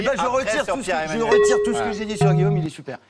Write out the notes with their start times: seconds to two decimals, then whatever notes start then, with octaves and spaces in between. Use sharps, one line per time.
1.32 G#4
2.21 D#3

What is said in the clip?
Eh ben, je retire tout, ce que, je Pierre-Emmanuel. retire tout ce Voilà. que j'ai dit sur Guillaume, il est super.